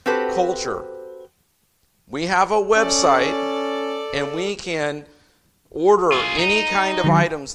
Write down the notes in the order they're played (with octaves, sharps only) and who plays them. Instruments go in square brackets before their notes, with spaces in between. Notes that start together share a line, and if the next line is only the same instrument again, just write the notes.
[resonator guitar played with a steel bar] C4 F#4 G4 A4 B4 C5
[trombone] C#4 [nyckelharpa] A4 D5
[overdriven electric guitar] F4 G#4
D#4
[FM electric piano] D#3 F#3